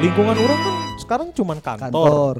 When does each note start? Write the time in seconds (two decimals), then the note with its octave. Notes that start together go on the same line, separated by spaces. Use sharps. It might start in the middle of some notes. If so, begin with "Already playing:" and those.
Already playing: G#2 E3 G#3 C4
0.35 B5